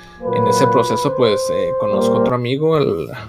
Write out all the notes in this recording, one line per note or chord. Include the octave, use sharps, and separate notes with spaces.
A#2 F#3 A#3 B4
C5
A#2 G3 A#3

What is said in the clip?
en ese proceso pues eh, conozco otro amigo, el,